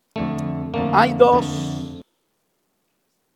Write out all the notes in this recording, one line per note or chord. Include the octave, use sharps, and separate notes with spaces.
F2 D3 A3
F2 D3 A3 A#3
F2 D3 A3